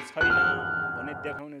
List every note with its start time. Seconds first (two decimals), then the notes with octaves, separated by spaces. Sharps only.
0.21 F#6
0.30 F6